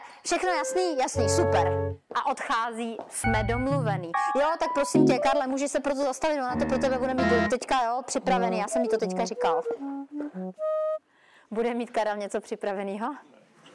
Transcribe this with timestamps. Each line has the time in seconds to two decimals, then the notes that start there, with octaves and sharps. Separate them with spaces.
0.45 C5
1.15 F#2 C#3 A4 C#5
3.24 G1 C2 A2 G5 F#6 C#7
3.70 B2 D#3
4.14 G5 G#5 C#6 D6 G#6 A#6
4.66 B5
4.95 D3 A3 C4 D#4 E4 F#4
5.18 D5 E5
6.48 D#2
7.18 F2 G#3 E4 F4 A#6
8.23 F#3
8.71 E5
8.85 A4
9.01 F#3
9.37 B4
9.65 A#4
9.79 C#4
10.12 D4
10.34 F#3
10.58 D#5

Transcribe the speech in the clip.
všechno jasný? Jasný, super. A odchází, jsme domluvený. Jo, tak prosím tě, Karle, můžeš se proto zastavit, ona to pro tebe bude mít teďka, jo, připravený, já jsem jí to teďka říkal. Bude mít Karel něco připraveného?